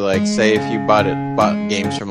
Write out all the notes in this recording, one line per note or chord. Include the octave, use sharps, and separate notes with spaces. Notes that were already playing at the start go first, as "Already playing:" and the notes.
G#3
C#3
C#3
G#3
C#3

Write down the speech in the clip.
like, say, if you bought it bought games from